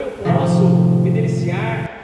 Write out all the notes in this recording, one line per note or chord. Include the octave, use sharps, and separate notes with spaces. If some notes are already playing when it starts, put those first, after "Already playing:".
A2 C3 D#3 F3